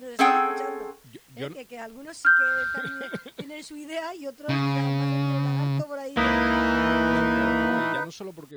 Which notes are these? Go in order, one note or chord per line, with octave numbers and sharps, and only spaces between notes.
C4 C#4 G#4 A4 F#5 G5
F6 G6
C#3
C#2 E3 A#3 D#4 B4 D#6 B6